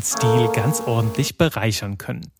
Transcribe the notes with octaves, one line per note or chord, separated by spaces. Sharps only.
A3 A#3 C#4 G#4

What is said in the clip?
Stil ganz ordentlich bereichern können.